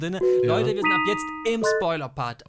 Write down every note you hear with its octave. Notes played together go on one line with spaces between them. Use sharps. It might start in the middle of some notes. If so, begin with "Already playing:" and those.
F#4 B4
D#4 A#5 D#6 B6 D#7 F7
A4 D#5 C6 F#6 A6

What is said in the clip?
drin. Ja. Leute, wir sind ab jetzt im Spoiler-Part.